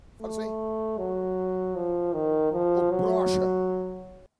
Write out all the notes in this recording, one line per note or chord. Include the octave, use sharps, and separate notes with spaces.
A3
F#3
F3
D#3
F3
F#3